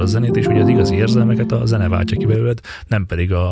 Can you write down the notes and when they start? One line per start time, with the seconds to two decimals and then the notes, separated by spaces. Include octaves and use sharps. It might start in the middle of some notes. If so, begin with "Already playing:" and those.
Already playing: A2 F3
0.28 F2 D3 F3 G4
0.45 F4
0.55 C4
0.60 A3
0.75 A2 F3 G3
1.06 A3
1.22 A2 F3
1.69 A2 F3
2.16 D3 F3 G3